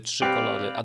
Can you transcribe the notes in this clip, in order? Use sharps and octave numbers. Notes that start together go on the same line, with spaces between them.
G3 C4 G4 B4 D5 F5